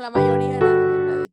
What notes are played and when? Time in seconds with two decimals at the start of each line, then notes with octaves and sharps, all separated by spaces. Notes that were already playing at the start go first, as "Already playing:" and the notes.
0.15 G2 D3 G4 B4
0.61 F#4 A4